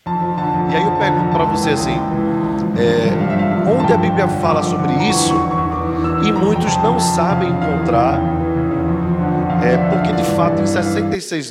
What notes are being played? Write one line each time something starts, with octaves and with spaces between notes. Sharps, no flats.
F2 A5
F3
D3 A5
F2
F2 A5
F3
A5
D3 A#5
F2
C#2 A5
E3
C#3 G5
C#2
C#2
E3
C#3
C#2
F3
G2
F3
G2
F3 F5
E5
G2 F5
F3
G2
A5
F2 G5
F3
D3
F2
F2 D6
F3
D3
F2
A#5
E3 C#6
E2
C#6
E3
C#6
E2
E3 D6
E2
E3 E6
E2
F2 A#5
F3 G5
C#3 A5
F2
F2 A5
F3
C#3 F5
F2
E2 F5
E3
C#3 G5
E2
E2
E3
C#3
E2
F2
F3
D3
F2
F2 F5
F3 D5
E5
D3
F5
F2
E3 D5
G2
E3 D5
G2
E3 F5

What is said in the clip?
E aí eu pergunto para você assim: é, onde a Bíblia fala sobre isso e muitos não sabem encontrar, é, porque de fato em 66